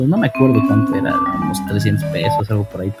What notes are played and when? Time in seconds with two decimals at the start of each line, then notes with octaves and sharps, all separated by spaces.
0.17 E5
0.35 C4
0.55 C#4
0.69 F#6
0.93 F2
1.10 D6
1.26 G3
1.42 E2
1.67 D#3
1.81 G#6
2.02 D5
2.24 A5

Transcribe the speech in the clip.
No me acuerdo cuánto era, unos 300 pesos, algo por ahí.